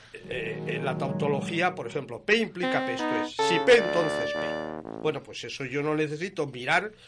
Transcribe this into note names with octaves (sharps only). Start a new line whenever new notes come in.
A#2 D#3 F#3 G#3
C4
B3 D#4
C#3 A4
D2 D5
D#2
A1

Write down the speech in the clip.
eh, eh, la tautología, por ejemplo, P implica P, esto es, si P entonces P. Bueno, pues eso yo no necesito mirar